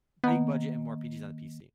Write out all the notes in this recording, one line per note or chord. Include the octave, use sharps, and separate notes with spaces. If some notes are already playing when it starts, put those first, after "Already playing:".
D#3 A#3 B3